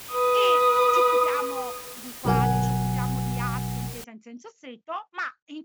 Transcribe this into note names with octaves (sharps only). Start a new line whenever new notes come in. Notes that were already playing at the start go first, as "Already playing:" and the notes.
B4 D#6
G1 B2 F#3 A#4 F#5 G#5